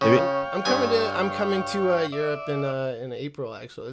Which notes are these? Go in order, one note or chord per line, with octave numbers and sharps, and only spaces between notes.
C#3 C#5 F5 G5
G2 G#5
D5 E5